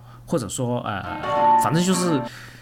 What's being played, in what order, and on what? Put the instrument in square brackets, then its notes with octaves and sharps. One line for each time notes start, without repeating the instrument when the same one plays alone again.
[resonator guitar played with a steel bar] F3 D#4
F#4 G#4 A4 D5 F5 F#5
G#3 A#3 D4 F4 F#4 A#4
G3 A3 A#3 C4 E4 F4